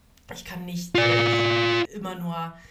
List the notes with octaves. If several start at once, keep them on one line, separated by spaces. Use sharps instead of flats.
F4 D5